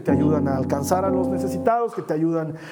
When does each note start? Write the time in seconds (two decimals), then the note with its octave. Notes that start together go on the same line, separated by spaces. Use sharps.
0.07 F#2 D3 B3
1.05 C4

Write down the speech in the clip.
te ayudan a alcanzar a los necesitados, que te ayudan